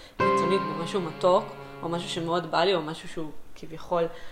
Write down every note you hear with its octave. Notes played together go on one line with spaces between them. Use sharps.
C#3 G3 C5